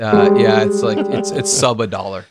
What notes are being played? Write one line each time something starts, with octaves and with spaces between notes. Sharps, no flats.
G3 G#3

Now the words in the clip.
Uh, yeah, it's like it's it's sub a dollar.